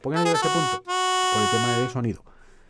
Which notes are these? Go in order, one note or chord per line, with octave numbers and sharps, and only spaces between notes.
A4
G#4
A4
F#4
F#4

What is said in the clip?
¿Por qué no llega a ese punto? Por el tema de sonido.